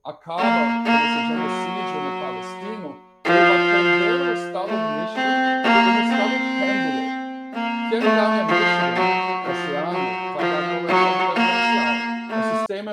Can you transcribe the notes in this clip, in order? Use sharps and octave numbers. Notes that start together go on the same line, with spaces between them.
A#3
A#3
F#3
F3
A3
C4
A#3
C4
A#3
A3
F3
F#3
F3
F#3
F3
F#3
A#3
A3